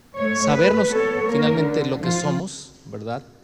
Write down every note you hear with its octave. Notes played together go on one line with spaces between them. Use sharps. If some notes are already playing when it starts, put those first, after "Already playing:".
A3 C#5
B4
B3 A4 C#5
A#3 A#4
D3
F3 F4